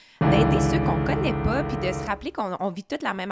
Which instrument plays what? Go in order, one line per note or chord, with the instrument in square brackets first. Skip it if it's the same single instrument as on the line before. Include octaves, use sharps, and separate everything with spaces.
[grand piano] G#1 C#2 D3 E3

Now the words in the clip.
d'aider ceux qu'on connaît pas puis de se rappeler qu'on on vit toute la même